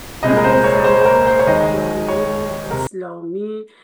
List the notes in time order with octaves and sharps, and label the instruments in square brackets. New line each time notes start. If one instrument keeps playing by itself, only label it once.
[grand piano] C2 A#2 G#3 D#5
A#4
C5
C#5
C5
C5
A#4
C5
C#5
D#2 D#3 G#3 D#5
C#5
C3 A#4